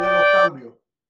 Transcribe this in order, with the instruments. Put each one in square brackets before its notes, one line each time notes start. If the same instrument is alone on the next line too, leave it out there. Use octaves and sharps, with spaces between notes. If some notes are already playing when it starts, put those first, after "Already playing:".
Already playing: [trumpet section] D5 G5